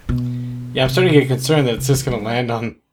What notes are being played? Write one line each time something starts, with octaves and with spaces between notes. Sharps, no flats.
B2
C3
C3
E3
G3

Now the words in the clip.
Yeah, I'm starting to get concerned that it's just going to land on